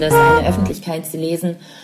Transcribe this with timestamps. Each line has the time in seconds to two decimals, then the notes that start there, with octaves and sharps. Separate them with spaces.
0.11 C#3 A#4
0.29 E2
0.47 F#2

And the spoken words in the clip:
dass eine Öffentlichkeit sie lesen